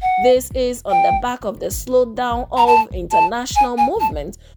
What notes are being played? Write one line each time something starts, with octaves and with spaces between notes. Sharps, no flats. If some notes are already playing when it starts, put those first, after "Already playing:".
F#5
G5
A#5
A5
A5
G#5
G#5
A5